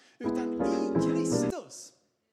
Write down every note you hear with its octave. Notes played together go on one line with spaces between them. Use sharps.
G#3 B3 E4
G3 A#3 C#4 F4 G#4
E3 G#3 C4 E4
B2 G3 A#3 D4